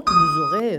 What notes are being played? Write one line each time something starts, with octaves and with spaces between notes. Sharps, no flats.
D#6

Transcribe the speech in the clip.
qui nous aurait